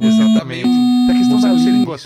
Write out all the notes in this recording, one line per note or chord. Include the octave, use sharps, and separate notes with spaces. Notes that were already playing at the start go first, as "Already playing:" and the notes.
Already playing: A3
B3